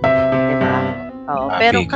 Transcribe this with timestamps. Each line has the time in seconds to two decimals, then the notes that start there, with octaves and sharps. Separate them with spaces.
0.04 C3 E5
0.32 C3
0.61 G2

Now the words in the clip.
'Di ba? Oo, Happy pero ka.